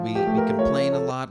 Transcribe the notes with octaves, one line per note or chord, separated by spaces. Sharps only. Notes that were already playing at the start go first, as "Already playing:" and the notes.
Already playing: F3
G4
A3
A#4
F3 C#5
A4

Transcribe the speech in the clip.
We, we complain a lot.